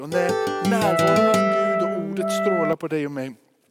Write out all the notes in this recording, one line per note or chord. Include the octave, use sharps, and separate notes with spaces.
G4 B4
A4
D4
G3
E3 E5
E3
B3
A3
G3
E5